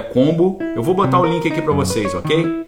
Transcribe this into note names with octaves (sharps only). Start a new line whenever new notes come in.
E4
C3
A#4
D#4
F#2
B4
C#5
D#3
E4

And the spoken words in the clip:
combo. Eu vou botar o link aqui para vocês, ok?